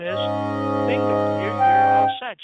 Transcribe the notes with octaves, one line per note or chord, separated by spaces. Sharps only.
G#2 C#4 D#5
G5